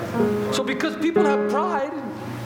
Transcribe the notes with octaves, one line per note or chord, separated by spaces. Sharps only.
A#3
G#3
G#3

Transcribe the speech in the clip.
So, because people have pride,